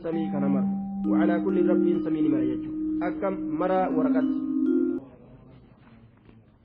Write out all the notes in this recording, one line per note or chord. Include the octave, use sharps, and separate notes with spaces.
G3
D#4
F4
D#4
C4
C#4
C4
D#4
F4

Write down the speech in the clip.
samii kana maru. Wacalaa kulli rabbiin samii ni mara jechuudha akka mara waraqatti.